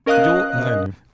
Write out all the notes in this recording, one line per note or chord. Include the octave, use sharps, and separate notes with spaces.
C#4 A#4 D#5 F5 D#6 F#6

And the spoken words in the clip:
जो नहीं, नहीं,